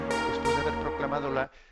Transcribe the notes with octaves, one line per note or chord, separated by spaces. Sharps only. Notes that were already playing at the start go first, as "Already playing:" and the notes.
Already playing: D#2 D#3 A#3 C#4
A#4
A#4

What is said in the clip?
después de haber proclamado la,